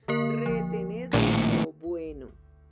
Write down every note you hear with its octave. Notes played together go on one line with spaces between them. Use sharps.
D3 A#3 A#4
F3
A#1 D#2 A2
C#7